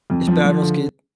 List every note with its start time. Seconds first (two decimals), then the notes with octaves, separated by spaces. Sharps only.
0.10 F2
0.27 F3
0.45 F3
0.62 D3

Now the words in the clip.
esperarnos que